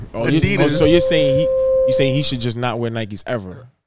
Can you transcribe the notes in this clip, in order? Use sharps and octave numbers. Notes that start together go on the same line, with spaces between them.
C#3
C5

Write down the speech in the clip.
oh, oh, Adidas. so you're saying he? You saying he should just not wear Nikes ever?